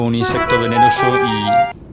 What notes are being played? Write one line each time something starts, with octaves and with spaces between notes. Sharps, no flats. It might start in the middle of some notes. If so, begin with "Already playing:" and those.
F#4
E4
B4
E6
G#5
G4
G4
A#5
F5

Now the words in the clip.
un insecto venenoso y